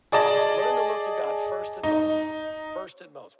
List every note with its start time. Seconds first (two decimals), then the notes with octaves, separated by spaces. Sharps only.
0.12 G#4 D5 D#5 A5
1.83 D#4